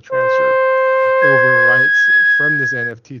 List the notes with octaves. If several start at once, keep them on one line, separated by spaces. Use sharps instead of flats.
C5
G#6